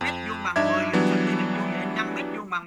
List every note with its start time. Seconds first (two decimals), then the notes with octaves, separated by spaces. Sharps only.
0.01 F2
0.56 G2 D4 D#4 E5 D6 G#6
0.93 E3 F#3 G3 B3 D4